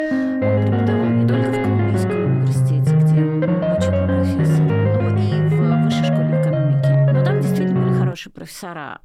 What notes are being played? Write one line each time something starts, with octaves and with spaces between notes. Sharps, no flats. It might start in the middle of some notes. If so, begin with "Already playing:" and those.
Already playing: D#4 D#5
C4
G#2 C5
G#4
A#3 F#4
G#4
A#2 F4
F#4
C4 G#4
G#4
G#2 F#4
F4
F#3 F#4
G#4
C3
C3
D#3 A#4
D#4
C5
F3 C#5
D#5
F#2 C5
C#5
C#4 C5
D#3 F#4
F4
F#4
G#2 A#4
C5
G#2 F4
F#4
D#3 F#4
G#4
A#3
F5
D#3 F5
C#5
D#5
D#3
C5
C#3 D#5
C#3 D#5
C#5
F#3 C5
G#4
F#3 G#4
F#4
C3 F#4